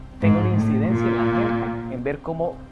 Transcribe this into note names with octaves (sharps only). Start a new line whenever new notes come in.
G#2
A2
A#2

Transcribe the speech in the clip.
tenga una incidencia en la gente, en ver cómo